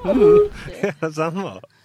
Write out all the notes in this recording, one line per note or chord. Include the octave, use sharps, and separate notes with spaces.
D5
C4
G#4